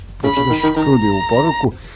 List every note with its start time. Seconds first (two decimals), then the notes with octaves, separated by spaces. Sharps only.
0.24 C#3 B5
0.36 C#3
0.50 D#3
0.63 D#3
0.76 D#3 A#5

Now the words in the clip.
pročitaš Krudiju poruku,